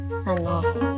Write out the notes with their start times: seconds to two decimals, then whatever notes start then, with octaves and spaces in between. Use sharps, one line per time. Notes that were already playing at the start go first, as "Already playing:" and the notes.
Already playing: C#4
0.10 A#4
0.27 C#5
0.45 C#5
0.62 A#4
0.75 A#3
0.81 C#4 A#4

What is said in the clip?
あのあ